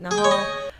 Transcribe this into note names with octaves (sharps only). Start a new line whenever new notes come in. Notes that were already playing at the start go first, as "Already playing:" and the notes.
G#4
G5
C#5
D#5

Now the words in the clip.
然后